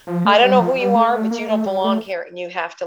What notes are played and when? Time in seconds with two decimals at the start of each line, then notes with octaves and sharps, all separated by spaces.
0.07 F3
0.25 A3
0.43 G3
0.60 F3
0.78 G3
0.96 A3
1.13 A3
1.31 A#3
1.49 A3
1.66 G3
1.84 A3